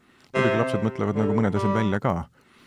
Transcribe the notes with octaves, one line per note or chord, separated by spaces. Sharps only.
C3
D3
G3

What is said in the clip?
muidugi lapsed mõtlevad nagu mõned asjad välja ka,